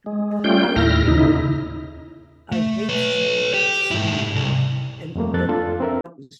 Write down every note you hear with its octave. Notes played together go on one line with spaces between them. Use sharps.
G#3
G3 A3 C#4 F4 G5 G6
D#2 A2 E4 F6 A#6
D#2 C#3 D#4 E4
A3
B4 C#5
G4
G#2 E4
C2
F2 G3 A3 A#3
F2 A4 F#6 A6
D4 F4 A4
C4 A#4 E5